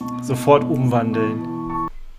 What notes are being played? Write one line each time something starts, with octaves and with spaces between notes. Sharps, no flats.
B2 A5 C#6
B2
B2
B2
E3 A5 C#6
E3
A5 C#6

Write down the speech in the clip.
sofort umwandeln?